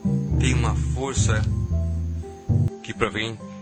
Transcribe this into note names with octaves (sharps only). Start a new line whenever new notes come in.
C#3 G3
D2 B2 D#3
C#2 G2 A#2
E2
G2 A#2 D3 A#3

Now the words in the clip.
tem uma força que provém